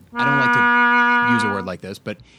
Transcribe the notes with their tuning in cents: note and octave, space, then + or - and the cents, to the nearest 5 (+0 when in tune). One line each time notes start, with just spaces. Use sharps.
B3 -40